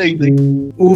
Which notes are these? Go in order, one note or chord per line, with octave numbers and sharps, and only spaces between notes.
C#3